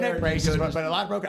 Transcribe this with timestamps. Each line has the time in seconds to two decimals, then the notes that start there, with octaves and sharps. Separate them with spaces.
0.18 F#2
0.27 E3
0.35 D3
0.44 E3
0.54 D3